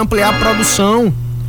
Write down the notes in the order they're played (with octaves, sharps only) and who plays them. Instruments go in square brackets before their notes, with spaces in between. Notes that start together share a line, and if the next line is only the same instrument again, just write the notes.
[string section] F2 F6 G#6 [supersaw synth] B3 D4 C#5 [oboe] G#4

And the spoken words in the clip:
ampliar a produção.